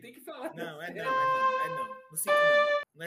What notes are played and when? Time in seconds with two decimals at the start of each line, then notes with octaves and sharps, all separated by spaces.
1.06 C5
2.27 D5